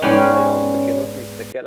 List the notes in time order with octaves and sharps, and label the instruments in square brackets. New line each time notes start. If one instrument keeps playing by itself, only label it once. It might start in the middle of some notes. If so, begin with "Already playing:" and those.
[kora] G#2 G5 [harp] B3 C5 D5 [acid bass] C#4